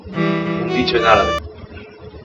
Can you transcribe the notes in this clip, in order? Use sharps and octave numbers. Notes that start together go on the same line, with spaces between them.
E3 G3
F#4
D5